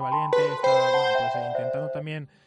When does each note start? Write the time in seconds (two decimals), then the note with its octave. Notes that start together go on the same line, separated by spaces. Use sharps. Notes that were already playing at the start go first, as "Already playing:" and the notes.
Already playing: G5 B5
0.12 A5 C6
0.32 B4 A5 C6
0.63 C5 G5 B5
0.94 F#5 A5
1.15 E5 G5
1.35 D5 F#5
1.55 C5 E5
1.76 C5